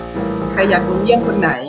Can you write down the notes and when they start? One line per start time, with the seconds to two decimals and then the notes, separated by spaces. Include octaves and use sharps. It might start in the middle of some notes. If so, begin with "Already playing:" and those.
Already playing: A#1
0.14 A2 E3 G3 A#3
0.41 A#1
0.67 A2 E3 G3 A#3
0.94 A#1
1.20 A2 E3 G3 A#3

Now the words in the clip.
ใครอยากลงเยี่ยมคนไหน